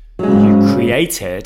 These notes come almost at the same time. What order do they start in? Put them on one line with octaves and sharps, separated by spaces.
F#3 G#3 C#3 G#2